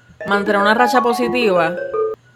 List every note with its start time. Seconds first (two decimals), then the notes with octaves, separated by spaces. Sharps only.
0.21 D#5
0.33 G#4
0.46 D#4
0.59 D5
0.78 G#5
0.95 C#6
1.10 F#5
1.23 F4
1.42 G#4
1.56 C5
1.77 C#5
1.94 A4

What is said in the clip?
mantener una racha positiva